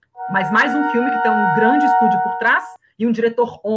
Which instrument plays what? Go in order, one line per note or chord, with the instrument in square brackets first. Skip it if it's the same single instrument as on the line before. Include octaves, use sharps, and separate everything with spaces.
[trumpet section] A#4 F#5 A#5